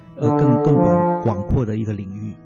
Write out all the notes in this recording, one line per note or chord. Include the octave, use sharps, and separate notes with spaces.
D3
F3